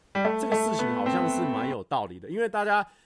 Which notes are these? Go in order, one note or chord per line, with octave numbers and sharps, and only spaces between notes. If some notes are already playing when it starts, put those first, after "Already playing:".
G3
A3
A3
B3
C4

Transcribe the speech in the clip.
这个事情好像是蛮有道理的，因为大家。